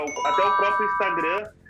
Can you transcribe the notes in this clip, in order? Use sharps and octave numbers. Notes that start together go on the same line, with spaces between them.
C#7
B5
E6
D6
G6